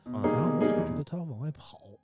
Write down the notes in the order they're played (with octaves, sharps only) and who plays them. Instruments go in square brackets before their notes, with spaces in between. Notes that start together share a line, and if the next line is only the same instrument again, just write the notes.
[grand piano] B2
G3 A#3 D#4 G#4
B2
G3 A#3 D#4 G#4
E2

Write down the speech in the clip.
嗯。然后我总觉得它要往外跑。